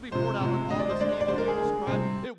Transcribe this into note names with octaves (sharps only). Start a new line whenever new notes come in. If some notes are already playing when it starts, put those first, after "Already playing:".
C3 F3 G#3 C5
C3 F3 G#3
D3 G#3 D#5
D5
C5
D3 G#3 D5
D5
D3 G#3 C5
A#4
G#4
D3 G#3
C3 G3 C4